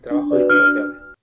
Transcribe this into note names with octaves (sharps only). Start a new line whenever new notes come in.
D4
F#4 B4 D5
D4 F6